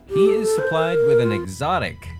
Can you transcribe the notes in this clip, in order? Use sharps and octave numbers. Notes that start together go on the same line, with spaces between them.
G4
A4
A4
C5
A#4
F4